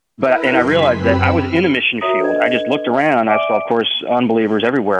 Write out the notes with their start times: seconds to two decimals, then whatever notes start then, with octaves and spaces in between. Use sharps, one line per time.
0.17 E4 A#4 B4
0.53 F#2 C#3 G#5 C6 B6
0.91 F#2 C4 G4 B4 B5 E6
1.33 F6
2.01 F#4 A#4 C#5 E5 A#5 D#6
2.20 D4 A4 B4 D#5 G#6
3.26 D5 E5 G#5 D6 D7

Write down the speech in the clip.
but and I realized that I was in a mission field. I just looked around. I saw, of course, unbelievers everywhere.